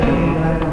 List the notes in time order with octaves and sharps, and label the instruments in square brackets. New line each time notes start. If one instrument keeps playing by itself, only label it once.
[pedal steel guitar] A#3
C#3
F#3
E3